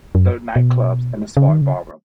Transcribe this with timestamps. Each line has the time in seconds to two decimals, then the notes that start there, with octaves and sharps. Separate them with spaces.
0.15 F#2
0.56 B2
1.37 C#3
1.49 D#3
1.61 C#3